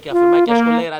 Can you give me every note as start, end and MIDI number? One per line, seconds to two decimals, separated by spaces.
0.12 0.42 65
0.47 0.76 58